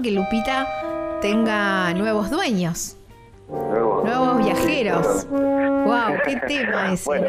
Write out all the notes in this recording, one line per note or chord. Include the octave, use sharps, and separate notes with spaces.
D#5 G5
E4
A#1 F#2 D3 A#3 G4 C5
E3 C4
B1 D3 D#3 C#4 A#4 B4
C#4